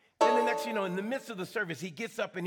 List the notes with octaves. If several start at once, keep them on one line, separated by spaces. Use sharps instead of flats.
D4 A4 C#5 D#5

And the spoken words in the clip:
Then the next, you know, in the midst of the service, he gets up and